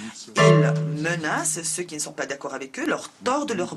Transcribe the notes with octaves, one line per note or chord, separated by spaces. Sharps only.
D#3 F#3 A4 E5 C6 C#6